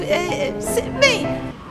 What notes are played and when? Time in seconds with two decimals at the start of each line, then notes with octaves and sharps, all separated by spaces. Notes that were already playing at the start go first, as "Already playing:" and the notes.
Already playing: D3 F5
0.10 G#3
0.29 D3 G#5
0.48 G#3
0.67 F2 E5
0.86 C3
0.96 C5
1.05 E3 D5
1.23 C3 E5